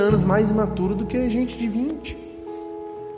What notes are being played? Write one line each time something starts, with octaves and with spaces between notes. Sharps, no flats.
B1 D3 E3 F#3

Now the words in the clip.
anos mais imaturo do que gente de 20.